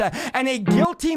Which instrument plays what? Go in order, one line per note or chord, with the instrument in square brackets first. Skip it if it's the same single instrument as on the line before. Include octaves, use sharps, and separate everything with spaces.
[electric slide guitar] F3 G#3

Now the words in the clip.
uh, and a guilty